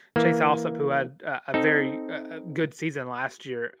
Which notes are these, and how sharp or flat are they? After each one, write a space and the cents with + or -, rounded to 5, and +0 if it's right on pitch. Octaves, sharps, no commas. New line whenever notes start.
E3 +0 A#3 +5
C4 +0 D#4 +0 A4 +0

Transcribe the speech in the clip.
Chase Allsup, who had uh, a very uh, good season last year.